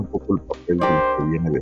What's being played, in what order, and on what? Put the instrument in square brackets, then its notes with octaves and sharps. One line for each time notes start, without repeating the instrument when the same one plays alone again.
[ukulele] D4 G4 A#4 D5 [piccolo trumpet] C5